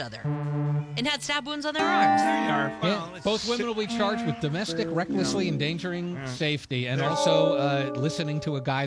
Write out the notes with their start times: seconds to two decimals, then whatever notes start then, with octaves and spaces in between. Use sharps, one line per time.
0.24 D3
1.79 D3 G#3 D4 G4
2.24 A3 D#4
3.88 A#3
4.68 E3
5.09 C#2
7.05 D4 G#4 C#5